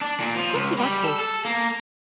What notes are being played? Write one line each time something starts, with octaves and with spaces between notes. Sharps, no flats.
D4
A#2
F3
C#2
G3
A4
A4
A#3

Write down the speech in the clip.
הכוס היא רק כוס.